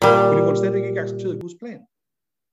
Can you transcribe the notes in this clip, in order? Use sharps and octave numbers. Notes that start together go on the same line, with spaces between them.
A#2 G3